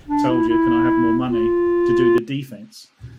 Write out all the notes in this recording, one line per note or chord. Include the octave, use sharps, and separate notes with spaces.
D4
E4
E4
F4